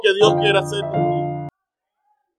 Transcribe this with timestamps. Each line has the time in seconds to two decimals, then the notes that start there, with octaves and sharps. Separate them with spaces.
0.21 F2 D3 F3 G5
0.30 F5
0.38 G5
0.82 E5
0.93 F2 D3 F3 F5